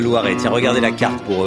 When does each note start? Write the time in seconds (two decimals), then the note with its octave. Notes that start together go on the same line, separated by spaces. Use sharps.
0.24 B2
0.63 A#2
1.01 B2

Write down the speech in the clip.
Loiret. Tiens, regardez la carte pour